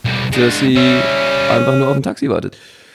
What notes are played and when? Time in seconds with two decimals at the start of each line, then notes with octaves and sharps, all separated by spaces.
0.05 B1 G3
0.32 G#3 D4
0.76 G3 C#4 E5